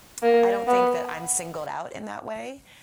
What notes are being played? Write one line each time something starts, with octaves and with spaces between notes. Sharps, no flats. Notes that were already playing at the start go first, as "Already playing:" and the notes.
A#3
B3